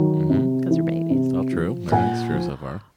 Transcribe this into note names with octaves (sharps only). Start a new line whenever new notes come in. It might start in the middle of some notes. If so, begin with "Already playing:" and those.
Already playing: D#3 F#3
C3
E3
C3
F3
A#2 F#5 G#5
F3